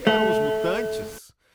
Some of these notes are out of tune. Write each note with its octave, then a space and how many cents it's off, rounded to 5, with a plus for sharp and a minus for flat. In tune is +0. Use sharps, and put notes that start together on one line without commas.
A3 -20